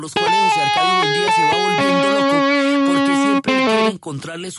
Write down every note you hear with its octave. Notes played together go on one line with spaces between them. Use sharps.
G#4
A4
G#4
F#4
G#4
A4
G#4
C#4
C4
A3